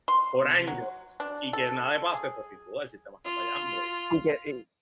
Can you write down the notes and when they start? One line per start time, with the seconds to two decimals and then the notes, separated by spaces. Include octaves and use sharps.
0.08 C6
0.67 F#3
1.20 D4
1.53 A4
2.13 G#4
3.25 F4